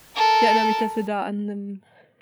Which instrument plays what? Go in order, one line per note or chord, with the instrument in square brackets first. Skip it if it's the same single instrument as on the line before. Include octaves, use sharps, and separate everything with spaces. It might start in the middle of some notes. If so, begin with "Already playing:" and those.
[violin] A4 A#4